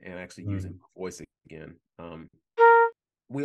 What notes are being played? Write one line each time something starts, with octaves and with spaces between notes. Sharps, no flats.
A#4